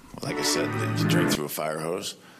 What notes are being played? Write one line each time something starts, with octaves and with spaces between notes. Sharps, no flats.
D4 F#4 A4 E5 A#5 B5
A2 G4 D#6
C3 E3 G#3 A3 D4 F4